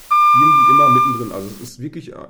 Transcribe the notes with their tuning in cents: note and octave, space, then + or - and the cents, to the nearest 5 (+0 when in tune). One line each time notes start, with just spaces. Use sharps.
D6 +30